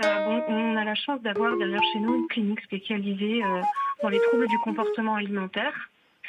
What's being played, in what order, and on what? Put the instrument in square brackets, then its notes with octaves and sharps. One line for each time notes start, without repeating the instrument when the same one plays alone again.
[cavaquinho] D#4
[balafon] G#4
F4
A5
E4
[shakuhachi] B5
G#5
C#6
D5
A#4
A#5
D#4
G#4